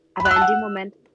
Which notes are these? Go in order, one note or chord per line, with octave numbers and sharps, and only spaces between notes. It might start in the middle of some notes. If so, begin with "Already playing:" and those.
B5
F#6
E6
A5
F#5